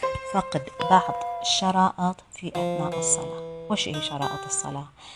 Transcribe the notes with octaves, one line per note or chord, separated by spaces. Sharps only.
C5
B4 F5
F3
E3
D#4
G4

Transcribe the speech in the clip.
فقد بعض الشرائط في أثناء الصلاة. وش هي شرائط الصلاة؟